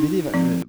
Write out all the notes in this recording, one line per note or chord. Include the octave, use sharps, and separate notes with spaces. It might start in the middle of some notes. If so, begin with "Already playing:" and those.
Already playing: D#4
F3 C4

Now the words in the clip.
BD euh,